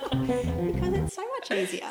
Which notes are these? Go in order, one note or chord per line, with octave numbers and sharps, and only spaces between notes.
C3
B3
E2
F3
C2
D#2